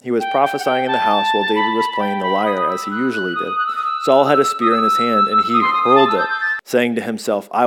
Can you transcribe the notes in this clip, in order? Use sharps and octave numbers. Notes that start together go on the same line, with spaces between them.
G5
G5
F#5
G5
A5
B5
B5
G5
B5
D#6
E6
F#6
F#6
D#6
F#6
E6
D#6
E6
D#6
E6
D#6
C6
D#6
D#6
A5
E6
G6
G6
A6